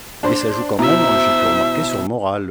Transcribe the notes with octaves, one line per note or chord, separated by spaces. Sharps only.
D4 C5 C6
B2 E4 C5 E5 A#5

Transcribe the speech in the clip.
Et ça joue quand même, j'ai pu remarquer, sur le moral.